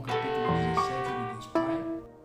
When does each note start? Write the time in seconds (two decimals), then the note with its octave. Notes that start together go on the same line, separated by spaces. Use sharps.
0.09 G4 A4 B4 F#5
0.45 E2 C6
0.77 C#6 D6
1.06 B4 G5
1.55 E4 D5